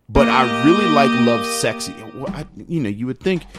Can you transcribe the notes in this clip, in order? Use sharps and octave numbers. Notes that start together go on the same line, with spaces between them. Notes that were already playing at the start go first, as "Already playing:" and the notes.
A#3 G4 D#5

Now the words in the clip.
But I really like Lovesexy. Well, I, you know, you would think